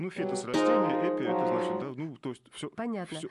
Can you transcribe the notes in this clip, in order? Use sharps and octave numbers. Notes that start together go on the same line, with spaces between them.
B2 F#3 G3
F3 G#3 D#4 A#4 C5
F3 F#3